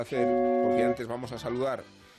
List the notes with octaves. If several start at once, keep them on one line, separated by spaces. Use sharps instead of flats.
B3 F#4 C#5 F5